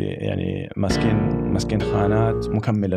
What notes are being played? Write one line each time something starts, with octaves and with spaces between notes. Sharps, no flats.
A#1 A#2 D3 G3 B5
D4 G4 G#4 C#5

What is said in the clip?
يعني ماسكين ماسكين خانات مكملة